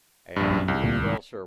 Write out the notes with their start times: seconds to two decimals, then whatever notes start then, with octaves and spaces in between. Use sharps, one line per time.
0.36 A#1 G2
0.50 F#2
0.68 C2
0.82 D2 A#2
1.03 G#2 D#3